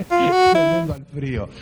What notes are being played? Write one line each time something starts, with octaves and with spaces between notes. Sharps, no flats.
F4
F#4
E4